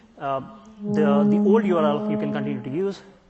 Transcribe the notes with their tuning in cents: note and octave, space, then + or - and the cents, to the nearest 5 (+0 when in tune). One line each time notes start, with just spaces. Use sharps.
G#3 -5
G#3 +30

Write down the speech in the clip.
uh, the, the old URL you can continue to use,